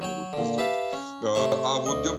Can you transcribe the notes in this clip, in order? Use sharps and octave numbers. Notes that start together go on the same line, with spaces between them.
F#3 C#5 G5
A#2 D3
G4 B4 E5 F5 A5
C#4
C3 A3 C#5 C#6
D2 D#5